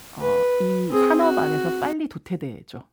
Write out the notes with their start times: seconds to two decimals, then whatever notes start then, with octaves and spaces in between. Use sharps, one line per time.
0.20 B4
0.90 C4 G#4
1.22 F#4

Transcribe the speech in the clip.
어, 이 산업 안에서 빨리 도태돼죠.